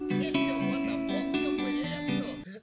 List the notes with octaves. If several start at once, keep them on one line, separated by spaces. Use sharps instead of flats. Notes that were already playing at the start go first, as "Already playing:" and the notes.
Already playing: D4 F#4
C#3 G3 B3
C#2 C#4 E4
C#3 G3 B3
A2
G3 B3
A2 D4 F#4
G3 B3 D4
E2 D4
C#3 G3 B3